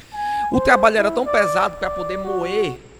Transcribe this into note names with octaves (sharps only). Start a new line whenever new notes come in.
G#5
C5
E4
D5
D5
F#4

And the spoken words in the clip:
O trabalho era tão pesado para poder moer